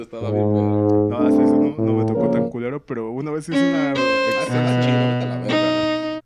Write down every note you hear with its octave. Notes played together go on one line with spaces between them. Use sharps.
G#2
G2 A3 C4 D4
A2
D2 C#3 F3 A#3 A#4 C#5
C#4
C5
B2
D#4